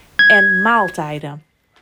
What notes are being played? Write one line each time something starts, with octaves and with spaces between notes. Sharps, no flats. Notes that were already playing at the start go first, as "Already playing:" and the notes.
G#6